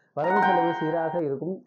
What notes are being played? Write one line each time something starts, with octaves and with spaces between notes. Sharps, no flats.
A#5
F#5
C6
G5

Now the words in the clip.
வரவு செலவு சீராக இருக்கும்.